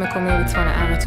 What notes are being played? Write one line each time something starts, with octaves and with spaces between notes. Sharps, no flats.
A#3 F#5 G#5
F5 G5
A#2
D#5 F5
A#2 E5 F#5